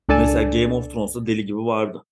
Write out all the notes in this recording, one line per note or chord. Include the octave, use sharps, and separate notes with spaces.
C#2 D4 A4 D5 G#5 A5